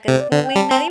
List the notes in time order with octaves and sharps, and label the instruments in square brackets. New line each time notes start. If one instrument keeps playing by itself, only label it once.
[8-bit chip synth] C3 [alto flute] C5
[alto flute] D5
[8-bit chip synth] D3 [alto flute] D5
[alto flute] G5
[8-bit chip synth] G3 [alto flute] A5
[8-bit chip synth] C4